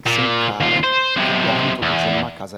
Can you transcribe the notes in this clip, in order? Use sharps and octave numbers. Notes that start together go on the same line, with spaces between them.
A#2
D#2 F4
C5
B1 C3
E2